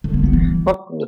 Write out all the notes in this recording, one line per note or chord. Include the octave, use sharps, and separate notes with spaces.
D3
A#3
B3
E3